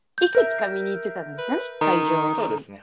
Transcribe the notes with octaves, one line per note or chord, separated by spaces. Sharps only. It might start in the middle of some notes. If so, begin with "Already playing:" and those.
G6
A#4 E5
B4
D#3 A#5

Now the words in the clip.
いくつか見に行ってたんですよね、会場を。そうですね。